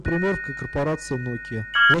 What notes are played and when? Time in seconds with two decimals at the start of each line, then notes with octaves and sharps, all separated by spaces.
0.05 F#6 A#6 D#7
1.74 D6 F6 G#6 C#7 F#7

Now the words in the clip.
пример корпорации Nokia. За